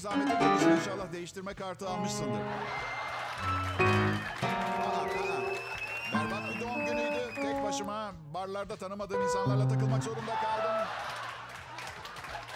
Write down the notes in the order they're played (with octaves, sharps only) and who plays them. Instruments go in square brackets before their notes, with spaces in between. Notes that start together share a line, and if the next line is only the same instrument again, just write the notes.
[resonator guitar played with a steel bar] G2 C#4
C4 F5
G3 G#3 D4 G4 A4
G#3 A3 B3 D#4 E4 G#4
B2
[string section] C3 G#3
C7
F#2 E6
[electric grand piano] G#1 F#4 D#7 [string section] G#2 D#3 G6
[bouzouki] F#3 G3 A#3
[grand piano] A2 C6 G6
[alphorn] D4
C#4
[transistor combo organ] B4
C3
A5
E5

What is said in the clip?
zahmete girmişsin. İnşallah değiştirme kartı almışsındır. Aa, aa. Berbat bir doğum günüydü. Tek başıma barlarda tanımadığım insanlarla takılmak zorunda kaldım.